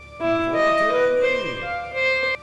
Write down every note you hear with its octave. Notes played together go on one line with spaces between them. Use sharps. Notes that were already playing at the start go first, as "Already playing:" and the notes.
E4
D#5
B4
C5
F5
C5